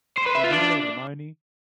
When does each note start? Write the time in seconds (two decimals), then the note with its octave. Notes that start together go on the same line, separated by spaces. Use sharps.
0.17 C5
0.26 B4
0.35 E5
0.44 F4
0.52 D4